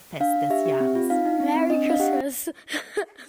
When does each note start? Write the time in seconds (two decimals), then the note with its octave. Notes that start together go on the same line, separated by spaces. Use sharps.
0.20 D4 F5
0.36 D4
0.50 G4 E5
0.66 G4
0.80 C4
0.95 F4
1.10 D#4 F5
1.26 D#4
1.40 C4
1.56 C4
1.70 D4 D#5
1.85 D4 F5
2.00 G4 F#5